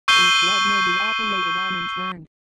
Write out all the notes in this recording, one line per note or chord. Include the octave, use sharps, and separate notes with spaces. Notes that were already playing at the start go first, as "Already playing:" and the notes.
C#6 E6 G6 C7 D#7 G7